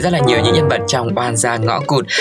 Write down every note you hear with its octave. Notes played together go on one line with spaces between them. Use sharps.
B3
E3
D4
D#3
A#3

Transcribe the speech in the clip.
rất là nhiều những nhân vật trong oan gia ngõ cụt.